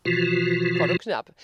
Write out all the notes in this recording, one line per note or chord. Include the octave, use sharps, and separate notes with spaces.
B2 E3 F3 F4 F#4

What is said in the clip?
Kort und knapp.